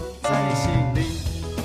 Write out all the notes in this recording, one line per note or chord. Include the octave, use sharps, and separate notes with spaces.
C#3 D4 F5
B2 C4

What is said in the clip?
在你心里。